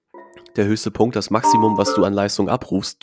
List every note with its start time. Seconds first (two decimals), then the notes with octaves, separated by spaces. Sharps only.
0.14 F4 E5
1.43 D4 G4 D#5 G#5 A#5 D6
1.85 C#4 A4 C5 D6 E6